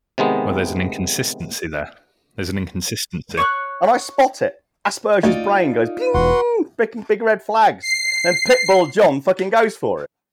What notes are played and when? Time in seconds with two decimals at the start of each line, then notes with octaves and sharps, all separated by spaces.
0.18 C3 D#3 G#3 B3
3.37 C#5 C#6 D#6 F#6
5.23 D2 D#4 F4 D5
6.14 E1 E2 F#4 F#5 C6
7.82 C7